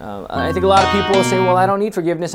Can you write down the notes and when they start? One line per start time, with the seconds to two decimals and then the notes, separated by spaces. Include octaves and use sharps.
0.35 F2 C#6 G6
0.77 D#4 F#4
1.13 B2 A#3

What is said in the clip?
Uh, I think a lot of people will say, well, I don't need forgiveness.